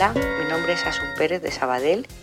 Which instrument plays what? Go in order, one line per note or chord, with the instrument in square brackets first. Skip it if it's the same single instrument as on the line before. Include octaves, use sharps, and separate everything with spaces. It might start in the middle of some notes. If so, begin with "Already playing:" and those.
[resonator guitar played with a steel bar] C#4 B4 C#5 [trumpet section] F5 A#5